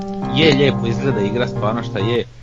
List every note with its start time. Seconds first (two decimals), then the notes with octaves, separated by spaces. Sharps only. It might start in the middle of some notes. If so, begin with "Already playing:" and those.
Already playing: G3
0.22 C2
0.66 A#2
1.11 A#3
1.56 A#2
2.00 A#2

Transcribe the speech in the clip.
Je lijepo izgleda igra, stvarno šta je.